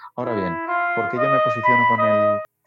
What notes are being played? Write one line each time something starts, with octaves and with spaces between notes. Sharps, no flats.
E4
F4
D#5
B5
D#5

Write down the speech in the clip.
Ahora bien, ¿por qué yo me posiciono con el